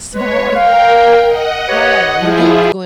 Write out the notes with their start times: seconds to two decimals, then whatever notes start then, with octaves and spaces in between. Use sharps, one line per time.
0.13 G#3 B4 C#5
0.55 A#4 F5 G5
1.27 D#5 F#5
1.67 G4 B4 C#5
2.19 F3 E4 F4 G#4